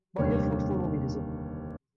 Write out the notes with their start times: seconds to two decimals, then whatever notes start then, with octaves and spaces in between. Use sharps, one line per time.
0.18 F1 D#2 D3 G3 C#5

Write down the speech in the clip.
با یه فوت فرو میریزه.